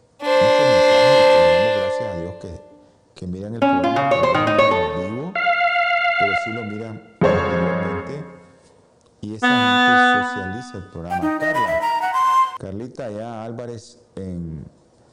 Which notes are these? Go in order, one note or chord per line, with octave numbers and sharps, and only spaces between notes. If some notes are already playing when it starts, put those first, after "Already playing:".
D4 C5
C#4
F4
C#3
C#5
C5
D#3
D#4
C#5
A4
F5
F2 G#3 C5 C#5
B3
G5
D#4
D#5
B5
E5
A#5
F#5
C6